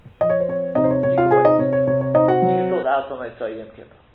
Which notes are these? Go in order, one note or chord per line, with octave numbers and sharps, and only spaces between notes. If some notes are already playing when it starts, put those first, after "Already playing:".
F3 D#5
C#5
C5
C4 C#5
C3 D#4 D#5
C5
C#5
C3 C#5
F4 F5
C4 G#4 G#5
D#4 D#5
C3 C#5
C#5
C3 C#5
C#5
C4 D#4 D#5
F#4 F#5
F#3